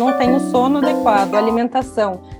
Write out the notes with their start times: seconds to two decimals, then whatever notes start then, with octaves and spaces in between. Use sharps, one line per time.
0.06 C#5 D5 F#5 D6 A6
0.27 F#3 D4 E4
0.82 C4 D#4 B4 C5 F5 A5
1.15 C4
1.33 F#5 A5 B5 C6 D#6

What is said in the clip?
não tenho sono adequado, alimentação